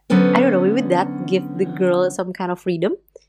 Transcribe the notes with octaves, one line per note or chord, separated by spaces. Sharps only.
D3 F#3 B3 C#4 B4 C5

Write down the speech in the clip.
I don't know with that give the girl some kind of freedom